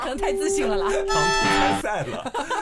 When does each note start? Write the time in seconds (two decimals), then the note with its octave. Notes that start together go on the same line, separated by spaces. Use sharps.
0.18 G4
1.10 E5 A5
1.44 G2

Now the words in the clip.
可能太自信了啦。唐突参赛了，